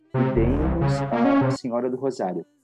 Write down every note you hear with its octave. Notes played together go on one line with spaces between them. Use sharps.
C3
E1
C2
C#3
A#3
C#4
C3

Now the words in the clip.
e deem-nos à Senhora do Rosário.